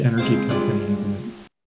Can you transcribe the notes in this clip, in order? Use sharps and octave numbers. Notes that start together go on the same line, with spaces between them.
G#3 C4 C5 F5
G3 G#3 D4 F4 D5